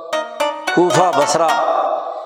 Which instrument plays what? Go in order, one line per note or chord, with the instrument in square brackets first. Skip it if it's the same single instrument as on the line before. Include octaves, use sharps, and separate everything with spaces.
[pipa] A#3 D#4 D#5
D4 D#4 D5
G3 F#4 F#5
D#5
G3 D4 D5
A#4
A3 A#3 A4
A#3 D#4 A#4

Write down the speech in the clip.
کوفہ بسرا